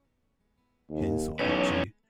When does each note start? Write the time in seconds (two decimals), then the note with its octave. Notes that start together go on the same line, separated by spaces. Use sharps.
0.90 D#2
1.39 B1 E3 C#4 B4 C#5